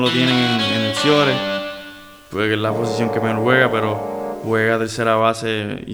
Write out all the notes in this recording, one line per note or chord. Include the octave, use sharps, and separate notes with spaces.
E3
E4 F#4
C#4
G2 D4
D3 F#3 G#3 A#3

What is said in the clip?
lo tienen en, en el Ciore, pues que es la posición que mejor juega, pero juega tercera base